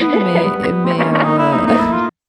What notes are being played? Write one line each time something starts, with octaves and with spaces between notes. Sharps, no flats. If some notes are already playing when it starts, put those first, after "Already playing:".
Already playing: A3 B3
F#3
G3 B3
A3 C4
A#3 C#4
A3 C#4
A#3 D#4
E4
A3 D#4
A#3 D#4
E4
F4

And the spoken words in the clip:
mais, mais, euh,